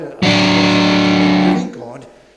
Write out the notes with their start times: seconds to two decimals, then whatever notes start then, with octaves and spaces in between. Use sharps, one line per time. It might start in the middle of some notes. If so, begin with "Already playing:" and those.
0.23 F#3 D4